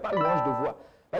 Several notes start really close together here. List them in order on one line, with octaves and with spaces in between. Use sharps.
D5 B5 E6 G5 A5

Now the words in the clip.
pas louange de voix. Là,